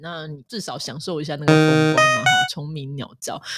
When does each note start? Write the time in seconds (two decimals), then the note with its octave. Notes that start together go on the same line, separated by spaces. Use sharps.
1.48 D#3
1.98 D#5
2.26 F#5